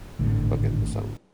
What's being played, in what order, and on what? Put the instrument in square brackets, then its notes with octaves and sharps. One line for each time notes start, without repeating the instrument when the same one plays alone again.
[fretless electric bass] G#1 A2 D3